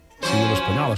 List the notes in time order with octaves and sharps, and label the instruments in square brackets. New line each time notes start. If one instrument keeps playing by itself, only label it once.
[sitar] F3 F#3 C5 [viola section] C#4 G#5